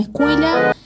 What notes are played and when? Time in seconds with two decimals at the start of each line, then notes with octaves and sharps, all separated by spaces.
0.19 D2 A#4 D5
0.52 D3 F3 G#3 B3 B4 D#5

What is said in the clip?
escuela,